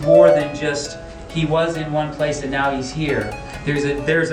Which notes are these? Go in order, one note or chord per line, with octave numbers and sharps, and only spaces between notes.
D5
E5
F#5
G#3 G#5
E3
C#4
F#3
C#4
F#3
C#4 A5
F#5
G#5
G#3 G#5
G#5
D4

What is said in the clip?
more than just he was in one place and now he's here. There's a, there's